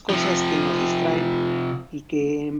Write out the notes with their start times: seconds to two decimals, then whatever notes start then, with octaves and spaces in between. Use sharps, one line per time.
0.10 C3 F3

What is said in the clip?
cosas que nos distraen y que en